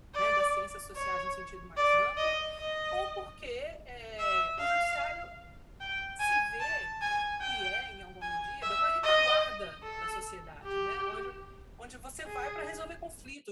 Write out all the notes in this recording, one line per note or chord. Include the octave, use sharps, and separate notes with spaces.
D5
C#5
D5
D#5
D#5
E5
F5
G5
G#5
A5
G#5
G5
G#5
E5
D#5
A4
G4
G#4